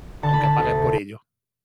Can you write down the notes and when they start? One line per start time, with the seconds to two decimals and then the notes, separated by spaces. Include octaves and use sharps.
0.23 D3 A5
0.34 B5
0.41 D3 A5
0.58 D2
0.75 C3